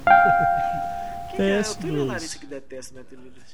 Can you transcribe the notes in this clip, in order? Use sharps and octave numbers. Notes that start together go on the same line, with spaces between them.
F5 G5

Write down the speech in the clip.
Então, Quem que é? O PS2. Túlio Larissa que detesta Lillard?